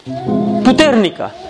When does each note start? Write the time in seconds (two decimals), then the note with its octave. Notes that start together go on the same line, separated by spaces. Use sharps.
0.06 C3
0.26 F3 G#3 C4
0.46 C3
0.65 F3 G#3 C4